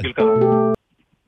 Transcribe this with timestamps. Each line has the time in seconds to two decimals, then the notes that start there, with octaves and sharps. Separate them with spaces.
0.20 A3 A4
0.36 B2
0.41 G4
0.52 A3